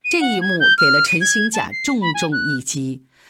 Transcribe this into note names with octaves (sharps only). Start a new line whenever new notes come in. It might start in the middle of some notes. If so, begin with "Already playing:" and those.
D#7
F#5
G#6
G6
F6
D#7
G#6
A5
C7
B5
G#5
F#6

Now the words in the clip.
这一幕给了陈兴甲重重一击，